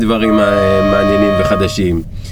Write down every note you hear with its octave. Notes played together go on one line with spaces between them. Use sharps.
C#5 D#5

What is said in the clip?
דברים אה, מעניינים וחדשים,